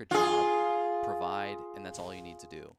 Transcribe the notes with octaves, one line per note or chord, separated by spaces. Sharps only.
F4 G#4